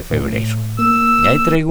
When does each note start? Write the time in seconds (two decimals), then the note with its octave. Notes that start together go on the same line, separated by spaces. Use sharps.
0.12 A2
0.79 A#3 E6